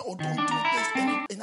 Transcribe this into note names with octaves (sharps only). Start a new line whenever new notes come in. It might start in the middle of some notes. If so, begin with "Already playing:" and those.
D#3
D4
A#5
E4
A4
C4
D4